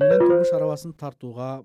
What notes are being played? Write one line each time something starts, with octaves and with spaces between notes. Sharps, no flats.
C#5
B4
F4
C5